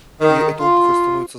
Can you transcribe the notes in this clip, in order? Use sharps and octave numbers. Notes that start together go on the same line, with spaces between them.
D#3
F4